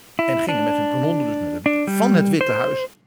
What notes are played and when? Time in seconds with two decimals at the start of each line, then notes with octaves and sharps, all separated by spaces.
0.19 E4
0.49 D4
1.66 D4
1.87 G3
2.41 C5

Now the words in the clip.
en gingen met hun kanonnen dus naar de, van het Witte Huis.